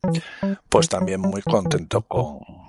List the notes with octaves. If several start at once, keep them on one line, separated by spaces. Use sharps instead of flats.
F#3
E3
G3
E3
F#3
G3
E3
E3
D3
A2
B2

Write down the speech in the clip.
Pues también muy contento con,